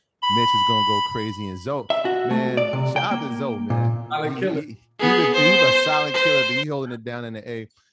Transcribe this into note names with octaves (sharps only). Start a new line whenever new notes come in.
B5
E5
F#4
A3
D5
C3
G5
A#3
A#2
B3 G#4
C5
C5